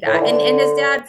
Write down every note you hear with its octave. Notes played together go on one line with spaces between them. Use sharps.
A2
E3
D3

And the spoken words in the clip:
that and and his dad